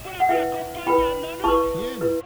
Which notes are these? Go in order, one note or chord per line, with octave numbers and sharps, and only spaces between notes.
F#5
E4 B4 E5 G5
E4 B4 G5 B5
E4 B4 A5 C#6
E4 B4